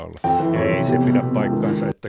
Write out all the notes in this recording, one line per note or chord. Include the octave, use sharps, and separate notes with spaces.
F2 G5
E3
F2 C#5
C3
B2 G4
B2
B2
C#2
D#3
D#3